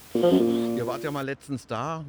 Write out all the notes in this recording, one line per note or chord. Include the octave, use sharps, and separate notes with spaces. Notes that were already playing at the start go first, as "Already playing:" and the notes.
A#2
F3
F#2
A#2